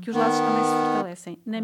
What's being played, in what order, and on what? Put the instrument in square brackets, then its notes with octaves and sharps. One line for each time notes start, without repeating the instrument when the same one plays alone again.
[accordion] D#3 B3